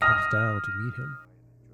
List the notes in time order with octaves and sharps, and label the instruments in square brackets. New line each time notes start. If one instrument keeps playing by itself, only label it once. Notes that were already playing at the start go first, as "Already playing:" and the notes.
[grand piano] D#6 F6 A#6